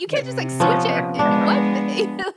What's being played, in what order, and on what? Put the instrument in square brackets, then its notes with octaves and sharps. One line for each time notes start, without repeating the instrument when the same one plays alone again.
[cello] C3
[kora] F3 B3 C#4
[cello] G#3 B3 [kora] D4